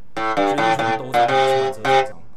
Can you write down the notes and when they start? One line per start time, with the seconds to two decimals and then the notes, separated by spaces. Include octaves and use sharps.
0.17 A2
0.37 G2
0.58 A2
0.79 A2
1.14 A#2
1.28 C3
1.85 C3